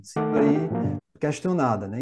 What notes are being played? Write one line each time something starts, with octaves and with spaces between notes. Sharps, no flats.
D#3 A3 A4 F#5 D6
C#3 A3 B3 C#4 F4 A#4
G4
A2 F3 F#3 A#3
G2 B2 D3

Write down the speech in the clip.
sido aí questionada, né?